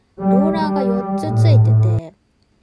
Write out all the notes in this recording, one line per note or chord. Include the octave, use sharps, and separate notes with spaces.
G3
G3
A2
A2